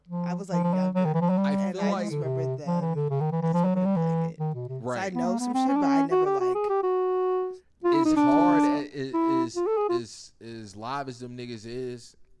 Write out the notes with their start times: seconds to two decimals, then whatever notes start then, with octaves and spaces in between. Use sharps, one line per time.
0.08 F3
0.52 F3
0.63 F3
0.73 F#3
0.95 F#3
1.05 D#3
1.14 E3
1.21 F3
1.30 F#3
1.37 G3
1.81 G3
1.95 G#3
2.10 D3
2.24 C3
2.67 F3
2.81 E3
2.96 D3
3.10 C#3
3.20 D#3
3.32 E3
3.42 E3
3.54 F3
3.65 F#3
3.75 F#3
3.85 G3
3.96 E3
4.39 D#3
4.54 B2
4.68 C3
5.15 B3
5.26 A#3
5.40 B3
5.54 C4
5.68 C#4
5.76 D4
5.83 C#4
6.11 F#4
6.26 G4
6.40 F#4
6.55 G#4
6.69 G4
6.83 F#4
7.84 F4
7.94 E4
8.05 D#4
8.16 D4
9.13 E4
9.56 F4
9.67 A4
9.77 G#4
9.89 F4